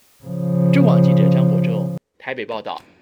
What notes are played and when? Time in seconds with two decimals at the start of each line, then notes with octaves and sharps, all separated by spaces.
0.24 C#3 F3